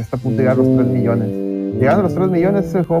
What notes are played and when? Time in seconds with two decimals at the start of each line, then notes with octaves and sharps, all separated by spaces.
0.23 A2
0.53 C3
0.83 G2
1.72 A2
2.03 D3
2.32 E3